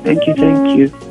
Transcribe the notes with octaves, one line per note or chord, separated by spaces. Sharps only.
A#4
D5
D#5
C#4